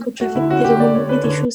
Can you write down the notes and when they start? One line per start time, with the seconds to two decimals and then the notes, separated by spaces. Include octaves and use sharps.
0.20 A3 F#4
0.35 D3 E4
0.50 C#4 F#4
0.64 D3 G4
0.79 A3 D5
0.94 D3 C#5
1.09 C#4 B4
1.24 D3 C#5